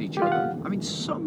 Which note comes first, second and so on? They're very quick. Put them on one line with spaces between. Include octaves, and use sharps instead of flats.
G4 F4 F5 F#5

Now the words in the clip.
each other. I mean, some